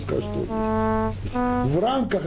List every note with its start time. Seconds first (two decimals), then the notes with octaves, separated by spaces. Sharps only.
0.21 G#3
0.49 A3
1.34 B3